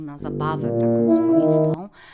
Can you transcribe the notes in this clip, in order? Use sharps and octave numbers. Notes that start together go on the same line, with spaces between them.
G1
A#2
E4
D#3